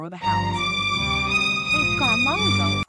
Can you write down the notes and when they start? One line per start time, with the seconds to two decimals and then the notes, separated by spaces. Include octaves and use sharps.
0.22 G1 G2 F3 A#5
0.59 D6
0.94 D2 C3 G3
1.30 D#6
1.65 A#1 G#2 F3 D#6
2.01 D#6
2.37 G1 G2 D3 D6